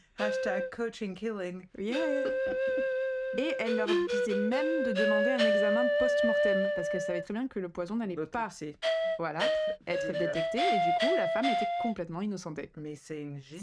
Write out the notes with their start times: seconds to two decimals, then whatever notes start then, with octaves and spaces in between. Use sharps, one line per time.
0.19 C5
1.92 C5
3.65 B4
3.87 F4
4.08 B4
4.29 B4
4.51 C5
4.95 C#5
5.38 D5
8.83 E5
9.40 D#5
9.91 C#5
10.13 D5
10.34 E5
10.56 F5
10.99 E5
11.43 F5